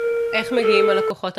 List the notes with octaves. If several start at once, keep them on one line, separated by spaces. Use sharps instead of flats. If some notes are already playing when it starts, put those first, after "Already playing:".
Already playing: A#4
G#4
A4